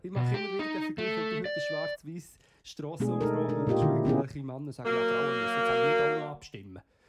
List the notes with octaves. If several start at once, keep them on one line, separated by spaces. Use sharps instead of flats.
B2
G4
D#4
A3
D5
B2 G#3 A3 B3 D4 G#4
D#4 A4 A#4
D4 A#4
A#2 A#3 F4 G4 D#5
D3 D#3 E4
B3 C#4 E4 G#4
F#3 A#3